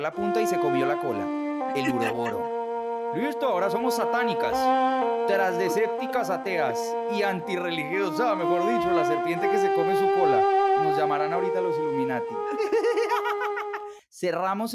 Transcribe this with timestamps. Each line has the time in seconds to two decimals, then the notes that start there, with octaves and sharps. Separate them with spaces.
0.15 F4
1.12 D4
1.60 C4
2.09 A#3
3.55 A#3
4.52 C4
5.01 A#3
5.50 A#3
5.98 C4
6.47 A#3
7.44 C4
7.93 D#4
8.42 F4
9.39 G4
11.33 A#4
12.30 G#4
12.79 G#4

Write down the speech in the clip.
a la punta y se comió la cola. El uroboro. Listo, ahora somos satánicas, trasdesépticas ateas y antirreligiosas, mejor dicho, la serpiente que se come su cola. Nos llamarán ahorita los Illuminati. Cerramos